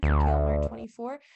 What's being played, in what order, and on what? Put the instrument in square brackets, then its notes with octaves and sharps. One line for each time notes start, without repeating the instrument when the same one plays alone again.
[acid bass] D2